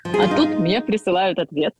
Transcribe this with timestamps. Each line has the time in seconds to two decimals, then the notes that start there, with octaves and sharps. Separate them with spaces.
0.05 F3
0.14 G#4
0.22 F4
0.31 D#4